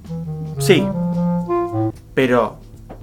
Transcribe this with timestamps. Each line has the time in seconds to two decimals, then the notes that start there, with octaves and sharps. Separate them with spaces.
0.09 E3
0.26 D#3
0.55 C#3
0.77 G3
0.93 F3
1.15 F3
1.49 F4
1.71 A2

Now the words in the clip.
sí, pero